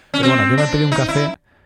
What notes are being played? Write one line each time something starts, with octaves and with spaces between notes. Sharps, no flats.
C#4
C4
D4
D#4
E4